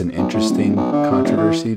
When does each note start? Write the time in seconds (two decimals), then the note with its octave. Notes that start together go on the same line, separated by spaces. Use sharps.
0.17 B1
0.34 A2
0.49 D#1
0.76 B1
0.92 D3
1.11 C3
1.24 F1
1.37 E3